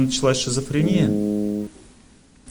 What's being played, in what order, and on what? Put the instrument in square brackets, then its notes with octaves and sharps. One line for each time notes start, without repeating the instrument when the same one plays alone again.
[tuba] G#2